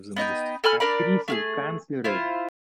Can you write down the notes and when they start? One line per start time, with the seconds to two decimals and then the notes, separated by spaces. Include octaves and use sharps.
0.16 B3 D#4 D#5 G5
0.64 A4 G#5 B5 F6
0.80 D4 A#4 D5 B5
1.28 A3 F4 G#4
2.04 E4 F4 C5